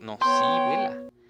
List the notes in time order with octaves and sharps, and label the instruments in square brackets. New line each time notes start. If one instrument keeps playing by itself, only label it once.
[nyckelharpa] B3 C#5 [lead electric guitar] G5 [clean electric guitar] C6